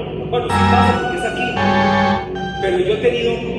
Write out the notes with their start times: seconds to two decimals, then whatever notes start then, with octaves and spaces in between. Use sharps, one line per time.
0.50 F#2 G3 A#3 G#5 A#5 E6
0.93 F#5
1.56 G2 G#3 A4 C#5 G5
2.35 G5